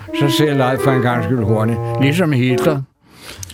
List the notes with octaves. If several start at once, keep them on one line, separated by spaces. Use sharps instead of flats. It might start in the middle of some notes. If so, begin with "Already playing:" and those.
D#4 E4
C#3 A4
B3 E4 F4 G4 G#4
E3 A3
A#2
F3 A3 C#4 F#4